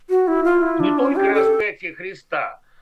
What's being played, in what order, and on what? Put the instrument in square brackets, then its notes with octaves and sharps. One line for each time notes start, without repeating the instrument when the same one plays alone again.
[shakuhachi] F#4
E4
F4
E4
D4
C#4
G4
A4